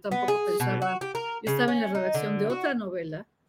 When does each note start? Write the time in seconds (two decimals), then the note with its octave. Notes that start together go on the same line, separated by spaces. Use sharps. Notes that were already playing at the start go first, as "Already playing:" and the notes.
0.12 B3
0.28 G#4
0.60 B2
0.82 F#4
1.01 G4
1.15 A#4
1.47 C#3
1.68 C#4
1.95 D#4
2.14 D3
2.50 F#4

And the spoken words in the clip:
tampoco pensaba, yo estaba en la redacción de otra novela